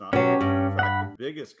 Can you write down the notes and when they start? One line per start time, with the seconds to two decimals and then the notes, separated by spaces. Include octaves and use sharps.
0.13 B2 F#3 C#4 G4 C#5
0.41 G2
0.79 F#5 B5